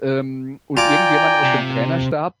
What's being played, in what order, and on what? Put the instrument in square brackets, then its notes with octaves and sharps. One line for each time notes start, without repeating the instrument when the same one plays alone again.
[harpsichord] F4 D6 [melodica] D5 G#5 A#5 [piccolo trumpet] G5
[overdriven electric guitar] C3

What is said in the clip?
ähm, und irgendjemand aus dem Trainerstab,